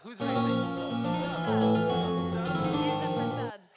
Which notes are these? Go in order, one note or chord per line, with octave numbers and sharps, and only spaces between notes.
A#2 C#4
C4
A#2 C#4
F3
F3
F3
A#2
F3 D4
D#4
F3 F4
E3
A2
E3 E4
E3 F4
F2 F#4
F2
F2
F2
D#3 F4
E4
G#2
D#4
D#3 D4
D#3
F3
A#2
A#2